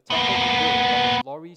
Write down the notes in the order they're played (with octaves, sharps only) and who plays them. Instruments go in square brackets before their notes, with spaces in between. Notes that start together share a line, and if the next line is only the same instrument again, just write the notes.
[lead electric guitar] A#3 B3